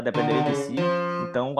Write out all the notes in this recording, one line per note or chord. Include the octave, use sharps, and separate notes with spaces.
D3
D3
C#3
F3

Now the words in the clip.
dependeria de si. Então,